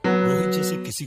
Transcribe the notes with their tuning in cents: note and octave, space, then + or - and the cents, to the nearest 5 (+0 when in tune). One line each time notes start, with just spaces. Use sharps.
F#3 +0 B3 -15